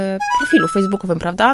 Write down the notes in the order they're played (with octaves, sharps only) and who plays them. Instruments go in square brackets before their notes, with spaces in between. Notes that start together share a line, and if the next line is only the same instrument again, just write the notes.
[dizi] G#5
B5
F#6
G#6
E6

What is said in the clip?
profilu facebookowym, prawda?